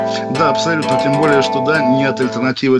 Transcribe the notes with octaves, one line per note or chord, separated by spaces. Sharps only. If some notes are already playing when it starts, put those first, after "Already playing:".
Already playing: A2 G3 A3 C4
A2 A3
G2 A3
C4
A3
G3
A3
G2 G3
A3
A2 A3
A2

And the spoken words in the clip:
Да, абсолютно. Тем более, что да, нет альтернативы